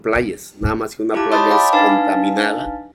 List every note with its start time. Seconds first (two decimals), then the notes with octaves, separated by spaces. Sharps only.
1.14 E4 F4 G4 A5 D6
1.32 C#5 D#5 A5 B5 C6 D#6
1.50 F5 G5 A5 B5 D6
1.73 D4 D#4 B4 F5 G#5 A5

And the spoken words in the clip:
playas, nada más que una playa es contaminada